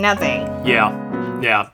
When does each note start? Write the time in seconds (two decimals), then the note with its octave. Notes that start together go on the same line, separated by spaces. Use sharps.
0.17 C#5
0.21 C#3 G#3 B3 D#5
0.65 C#3 G#3 B3
1.10 A#2 F#3 B3